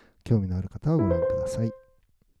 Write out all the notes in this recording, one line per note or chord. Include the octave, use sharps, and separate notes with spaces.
E4
C5
C5